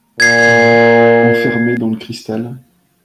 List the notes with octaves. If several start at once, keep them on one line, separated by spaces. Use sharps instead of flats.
A#2 G#6 C7